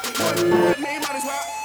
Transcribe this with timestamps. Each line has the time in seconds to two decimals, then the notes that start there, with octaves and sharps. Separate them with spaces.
0.19 A2 E3
0.35 F3
0.51 F#3 A3
0.54 F3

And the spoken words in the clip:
You ain't with me, might as well.